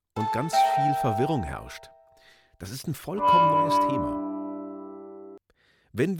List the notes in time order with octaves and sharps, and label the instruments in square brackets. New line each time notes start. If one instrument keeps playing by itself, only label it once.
[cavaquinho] A4 A5
A#4 E5 G5 A#5
[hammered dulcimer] G2 B4 D5 C6
E4 E5 B5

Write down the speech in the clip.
und ganz viel Verwirrung herrscht. Das ist ein vollkommen neues Thema. Wenn